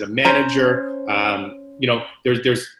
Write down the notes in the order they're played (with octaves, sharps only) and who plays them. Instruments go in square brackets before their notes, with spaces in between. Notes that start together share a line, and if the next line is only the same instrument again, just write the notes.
[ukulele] C#4 C5 A#5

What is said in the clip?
a manager. Um, you know, there's, there's